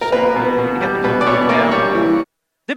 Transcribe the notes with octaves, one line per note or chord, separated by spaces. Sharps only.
A#4
A#3 B4
B2
B2
G3
B2 B4
D5
B2 C#5
A#3 D5
G3 C#5
E3